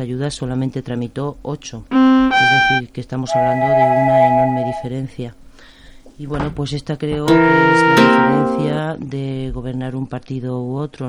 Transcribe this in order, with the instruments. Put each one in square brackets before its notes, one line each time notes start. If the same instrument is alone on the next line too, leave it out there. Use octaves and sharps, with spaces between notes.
[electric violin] C4
G5
[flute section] E5 G#5
[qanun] E3 [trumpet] A#4
[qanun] A#3 C4 G4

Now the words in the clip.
ayudas solamente tramitó ocho. Es decir, que estamos hablando de una enorme diferencia. Y bueno, pues esta creo que es la diferencia de gobernar un partido u otro,